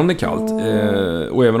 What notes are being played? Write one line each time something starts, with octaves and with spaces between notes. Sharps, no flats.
A3